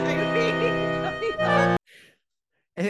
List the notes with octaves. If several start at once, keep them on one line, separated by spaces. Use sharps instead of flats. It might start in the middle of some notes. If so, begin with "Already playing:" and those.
Already playing: C3 E3
D#5
A#2 F3 D#5
D5
C#5